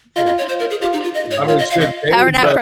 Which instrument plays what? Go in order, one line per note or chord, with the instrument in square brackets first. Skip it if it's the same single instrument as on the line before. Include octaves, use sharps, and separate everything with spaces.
[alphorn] F4 [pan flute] D#5
[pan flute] D#5
C#5
C5
A#4
G#4
[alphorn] F4 [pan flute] G4
[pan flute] D#4
F4
D#5
C#5
[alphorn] F4 [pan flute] C#5
[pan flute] D#5
F5
D#5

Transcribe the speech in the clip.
Yeah. I mean, it's shit, not- David Power nap Beckham.